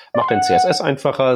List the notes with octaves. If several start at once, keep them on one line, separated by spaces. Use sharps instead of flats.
D5
C6
F#5